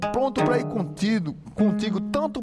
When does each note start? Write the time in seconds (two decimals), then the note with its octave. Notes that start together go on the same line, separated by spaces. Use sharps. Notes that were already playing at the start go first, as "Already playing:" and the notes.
0.02 G#3
0.38 D3 D#3 F#3 G#4 E5
1.59 G#3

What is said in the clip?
pronto para ir contigo, contigo, tanto